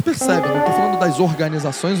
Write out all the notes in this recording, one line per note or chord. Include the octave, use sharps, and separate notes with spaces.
C4
G#4
D5
D4
F#4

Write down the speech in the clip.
percebem, não estou falando das organizações